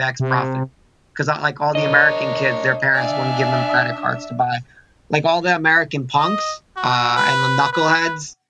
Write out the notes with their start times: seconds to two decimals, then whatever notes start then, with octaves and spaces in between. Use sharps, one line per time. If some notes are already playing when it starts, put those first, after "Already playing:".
0.20 C3
1.75 D4 A#4 C#5 D#5
2.95 D4 D5 E5 F5 G#5
6.18 D#5
6.76 F#4
7.16 B4
7.73 B4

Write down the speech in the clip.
x profit. Because like all the American kids, their parents wouldn't give them credit cards to buy. Like all the American punks uh, and the knuckleheads,